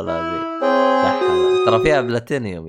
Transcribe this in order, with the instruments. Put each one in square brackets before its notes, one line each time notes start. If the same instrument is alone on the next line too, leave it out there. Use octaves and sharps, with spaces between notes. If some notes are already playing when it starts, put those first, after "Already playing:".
[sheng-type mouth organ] E4
[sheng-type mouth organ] C4 G#4 G5 [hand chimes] C#5
[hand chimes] F#4 [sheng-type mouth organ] D#6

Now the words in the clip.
العظيم. لا حول ترى فيها بلاتينيوم